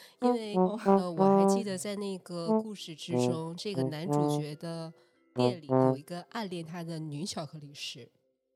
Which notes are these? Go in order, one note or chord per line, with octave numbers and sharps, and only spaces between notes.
B3
F#3
G3
G3
A3
B2
C3
D3
B2
C3